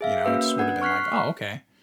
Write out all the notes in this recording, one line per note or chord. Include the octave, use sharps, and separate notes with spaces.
G#4 E5 F5
A#3 C#4 F#4 B4 E6
D4 B4 F#5 G#6
C#6 F6 F#6 B6 C7